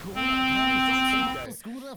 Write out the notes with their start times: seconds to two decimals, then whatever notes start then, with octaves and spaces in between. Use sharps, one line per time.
0.15 C4